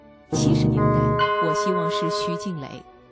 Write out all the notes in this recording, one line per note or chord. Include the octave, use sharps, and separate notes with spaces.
D2 B2 D#3
G#3
C6 F#6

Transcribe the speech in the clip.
七十年代我希望是徐静蕾；